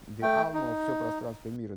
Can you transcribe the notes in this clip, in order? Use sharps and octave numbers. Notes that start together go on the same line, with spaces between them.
A3 G5
D#4